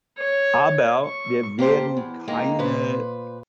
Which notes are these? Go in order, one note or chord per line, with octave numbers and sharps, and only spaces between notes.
C#5
C#6
A#3 G4 C5 A5
E2
D#3 G#3 A#3 D#4
A#2 B4 C5